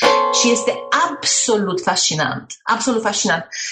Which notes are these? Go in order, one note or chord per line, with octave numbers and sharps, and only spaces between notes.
B3 C#4 D4 A4 C5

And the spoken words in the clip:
Și este absolut fascinant. Absolut fascinant.